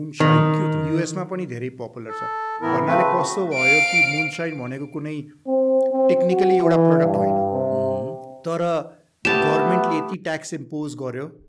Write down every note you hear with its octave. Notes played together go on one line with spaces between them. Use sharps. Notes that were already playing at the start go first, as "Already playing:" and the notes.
D#3
A4
A2 E3 B3 E4 A#4
C#3 A3 C4 B4
F#4
F5 D7
C4
C4
F#4
E3
G2
C3
A3 B3 G4 A5 E7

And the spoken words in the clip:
moonshine युएसमा पनि धेरै popular छ भन्नाले कस्तो भयो कि मुन साइन भनेको कुनै टेक्निकली एउटा प्रडक्ट होइन तर गभर्मेन्टले यति ट्याक्स इम्पोज गर्यो